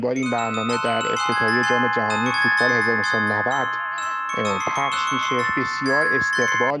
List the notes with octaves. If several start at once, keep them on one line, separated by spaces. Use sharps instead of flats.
C#7
C6 D#6 F#6 D#7
E6 E7
D#6 D#7
A5 C6 D#6 E6 F#6 E7
F#6 F#7
E6 E7
G#5 C6 D#6 F#6 C7
G#6
A6
G#5 C6 F#6 C7
A5 D#6 F#6 D#7
C#6 C#7
G#6
A6
C6 D#6 F#6 A6
C7
A6
C6 D#6 F#6 G#6
A6
C6 E6
E6 E7
C6
C#6 C#7
A5 C#6 D#6 E6 D#7
C6 C7
C#6 C#7
C6 D#6 E6 F#6 E7
C#6 C#7
C6 C7
C6 E6 A6
C6 E6 G#6
G#6
C6 F#6 A6
C#7
C6 C7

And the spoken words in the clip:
بار این برنامه در افتتاحیه جام جهانی فوتبال 1990 پخش میشه. بسیار استقبال